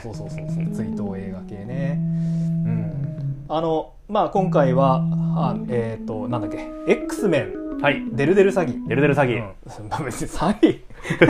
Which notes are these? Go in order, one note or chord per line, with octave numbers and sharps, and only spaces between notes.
D#3
D#3
E3
G#3
A3
G#3
F#3
F#3
E3
D#3
C#3
D#3
C#3
E3
G#3
A3
A3
A3
B3
D#4
E4
G#4
F#4
D#4
C#4
B3
A3
A3
B3
B3
E3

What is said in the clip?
そうそうそうそう。追悼映画系ね。うん あのまあ今回はあえっ、となんだっけ X メンはい。デルデル詐欺。デルデル詐欺、うん、詐欺。